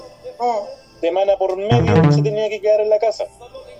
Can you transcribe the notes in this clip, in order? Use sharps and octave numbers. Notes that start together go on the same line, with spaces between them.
B2
E2
G#2
E3
D3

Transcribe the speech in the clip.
Mm. Semana por medio se tenía que quedar en la casa.